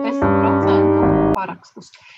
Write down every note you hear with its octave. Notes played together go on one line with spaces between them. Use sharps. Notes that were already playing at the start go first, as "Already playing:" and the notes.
Already playing: C#4
G2
G3 D#4
G#1